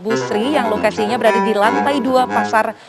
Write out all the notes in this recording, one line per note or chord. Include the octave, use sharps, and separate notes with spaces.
C3
B2
G#2
G2
G#2
G2
F2
G#2
B2
G3
G2
G#2
G2
F2
G2
G#2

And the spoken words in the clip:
Busri yang lokasinya berada di lantai dua Pasar